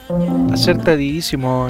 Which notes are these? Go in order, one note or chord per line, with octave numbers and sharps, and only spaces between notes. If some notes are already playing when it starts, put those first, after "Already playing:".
F3
C4
A#2
A3